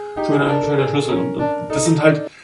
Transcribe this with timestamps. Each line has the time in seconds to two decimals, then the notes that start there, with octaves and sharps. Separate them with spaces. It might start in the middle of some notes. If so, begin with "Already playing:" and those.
Already playing: G#4
0.16 D#4 G4
0.32 G#4
0.47 D4 A#4
0.63 A4
0.78 G#4
0.94 A4
1.09 C#4 A#4
1.39 D4
1.70 D#4 A4
1.86 D#4
2.00 D4